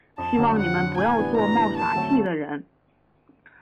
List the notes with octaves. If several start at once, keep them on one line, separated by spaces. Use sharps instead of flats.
F2 A5
D3 F#3
F2 F#5
D3 F#3
A2 G#5
E3 G3 B3 D4
A2 A#5
E3 G3 B3 D4
D#2 A5
D3 F#3 A3 C4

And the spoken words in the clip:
希望你们不要做冒傻气的人。